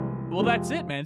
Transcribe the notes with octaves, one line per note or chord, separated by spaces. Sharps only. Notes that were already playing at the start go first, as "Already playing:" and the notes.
Already playing: C2 C3 E3 G#3
F2 C3 F3 G#3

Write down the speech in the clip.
Well, that's it, man.